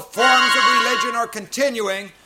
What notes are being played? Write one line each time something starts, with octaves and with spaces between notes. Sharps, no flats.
C6 C#6 F6 F#6 G#6 A#6